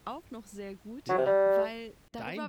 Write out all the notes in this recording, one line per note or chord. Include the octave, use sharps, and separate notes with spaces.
F#3
C3
G3